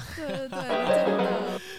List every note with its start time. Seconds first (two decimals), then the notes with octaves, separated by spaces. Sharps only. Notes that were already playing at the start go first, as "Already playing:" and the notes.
0.69 G4 G#4 B4 E5 G5
0.86 F#3 G4 C5 C#5 D#5
1.05 G3 A#3 F#4 G#4
1.19 F#3 F4 B4 F#5
1.34 B3